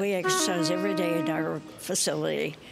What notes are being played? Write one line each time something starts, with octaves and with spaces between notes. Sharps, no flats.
F#4
D#4
D#4